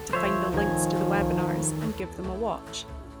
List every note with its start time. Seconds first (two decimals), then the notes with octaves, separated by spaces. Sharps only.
0.13 F3 C5 C#5 E5
0.54 D#3 G#5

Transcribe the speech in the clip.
to find the links to the webinars and give them a watch.